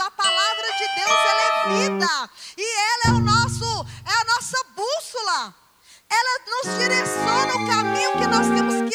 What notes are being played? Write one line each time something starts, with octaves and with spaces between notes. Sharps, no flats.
E5 F#7
G5
D#5 E5 A5 D6 D7
D#5
G3
F#1 A#2
G#2 F#3 D#4 F#4
G#1 G#5 D6 C7
A2 G#5
G4 C#5
F2 A#3